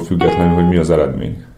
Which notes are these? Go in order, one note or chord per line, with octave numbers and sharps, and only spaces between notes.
F#4
G#4